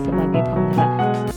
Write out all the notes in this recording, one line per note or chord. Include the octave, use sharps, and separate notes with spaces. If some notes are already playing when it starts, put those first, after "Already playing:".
Already playing: C#3
F#3
B2 E5
F#3
B2 G#5
G#3 F#5